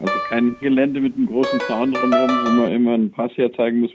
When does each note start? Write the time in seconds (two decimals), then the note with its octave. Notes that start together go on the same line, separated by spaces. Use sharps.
0.07 D5
1.43 C#5
1.60 B4
1.95 D5
2.12 E5
2.29 D5
2.46 D5